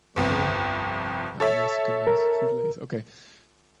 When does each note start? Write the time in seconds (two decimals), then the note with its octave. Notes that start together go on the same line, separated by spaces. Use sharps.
0.16 G1 C2 F2
1.40 A4 C#5 E5
2.07 A#4